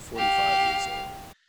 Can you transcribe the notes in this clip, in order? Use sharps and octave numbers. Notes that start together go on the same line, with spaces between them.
G4 F5